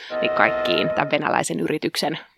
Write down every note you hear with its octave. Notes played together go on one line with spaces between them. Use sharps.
C2 E3 B3 F4 A4 D#5